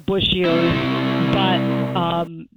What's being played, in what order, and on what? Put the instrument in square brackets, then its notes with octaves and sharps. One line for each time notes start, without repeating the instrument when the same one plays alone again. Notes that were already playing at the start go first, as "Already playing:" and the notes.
[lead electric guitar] C3 E4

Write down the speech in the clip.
Bush years, but um,